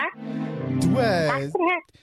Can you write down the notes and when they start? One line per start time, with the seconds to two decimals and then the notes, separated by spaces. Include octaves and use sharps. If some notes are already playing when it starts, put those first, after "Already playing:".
0.10 D#3 A3 B3 C4
0.51 G2 C3 C4 D4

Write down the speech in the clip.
Tak. Du er, Tak skal du have.